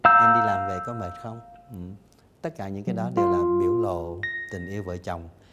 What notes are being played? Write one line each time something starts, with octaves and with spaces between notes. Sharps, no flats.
F5 A#5 E6 G6
F#3
F4
A#6